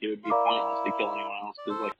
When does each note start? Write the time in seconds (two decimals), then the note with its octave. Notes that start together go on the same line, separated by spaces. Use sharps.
0.24 F4
0.30 E4 A#4 D5 F5 A#5 D6
1.58 D5
1.69 A4 C5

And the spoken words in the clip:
it would be pointless to kill anyone else because, like,